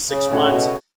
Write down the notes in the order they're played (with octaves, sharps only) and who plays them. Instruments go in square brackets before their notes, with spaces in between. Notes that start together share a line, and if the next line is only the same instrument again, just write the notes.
[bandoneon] C#3
[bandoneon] A2 [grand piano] C#3 A3 C#4 F#4 C#5
[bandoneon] B2